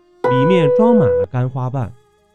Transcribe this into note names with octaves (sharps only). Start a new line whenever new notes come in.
B4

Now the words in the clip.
里面装满了干花瓣。